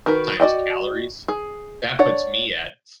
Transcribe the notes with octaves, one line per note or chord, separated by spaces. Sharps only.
D#3 F#4 A#4 B4
F#4 D5 D#5 G5
G#4
D4 C#5 D5 F#5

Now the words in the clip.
times calories, that puts me at